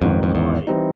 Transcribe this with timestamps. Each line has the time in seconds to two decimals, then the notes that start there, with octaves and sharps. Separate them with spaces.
0.02 A1 F2 G#2 D#3
0.23 F2
0.35 E2
0.67 E3 G3 C4 D#4